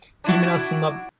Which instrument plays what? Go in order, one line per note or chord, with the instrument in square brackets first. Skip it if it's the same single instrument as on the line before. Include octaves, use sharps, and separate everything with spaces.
[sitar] D4 E4 F#4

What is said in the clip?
filmin aslında